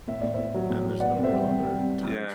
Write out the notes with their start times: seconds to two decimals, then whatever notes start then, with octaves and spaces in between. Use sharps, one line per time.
0.08 A2 E5
0.21 A2 D5
0.34 A2 C5 E5
0.54 F#3
0.70 A2
0.85 A2
1.00 B3 D5 F#5
1.16 C3
1.24 C5 E5
1.32 G3
1.46 C3
1.62 G3
1.78 C3